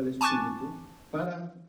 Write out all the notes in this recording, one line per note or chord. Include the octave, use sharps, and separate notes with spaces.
G#5 A5 C#6 D6 F#6 A6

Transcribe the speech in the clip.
el Espíritu para